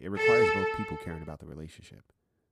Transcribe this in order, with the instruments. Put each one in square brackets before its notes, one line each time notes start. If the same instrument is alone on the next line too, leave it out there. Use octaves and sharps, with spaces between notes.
[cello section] A4